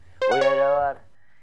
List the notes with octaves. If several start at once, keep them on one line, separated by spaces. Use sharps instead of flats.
C5
F#5
C#5